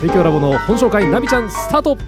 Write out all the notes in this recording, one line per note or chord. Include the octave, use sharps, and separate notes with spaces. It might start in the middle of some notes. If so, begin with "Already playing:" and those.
G#3 A#3 C4 G4 G#4
A#5 E6 F#6 B6
A#3 C4
C#3 A#3 A#4 A#6 C#7
A#5 C6 D6 F#6 G6 B6
E5 A#5 C#6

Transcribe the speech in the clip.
生協ラボの本紹介ナビちゃんスタート。